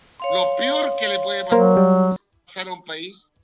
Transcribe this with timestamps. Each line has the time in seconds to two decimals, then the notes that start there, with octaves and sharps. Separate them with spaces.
0.20 C#5 F5 C6
1.52 F#3 A#3 A#4 C5
1.77 G3